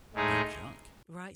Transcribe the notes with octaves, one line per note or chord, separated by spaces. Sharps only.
A2 G#3 D#4 G#4